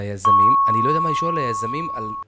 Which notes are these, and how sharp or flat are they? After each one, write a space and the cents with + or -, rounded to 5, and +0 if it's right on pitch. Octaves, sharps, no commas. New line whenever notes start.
C#6 -10